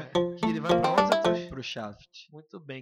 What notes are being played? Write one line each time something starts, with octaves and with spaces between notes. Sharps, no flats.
F3
A3
F3 A#3
C4
G2 D4
E4
F3 A3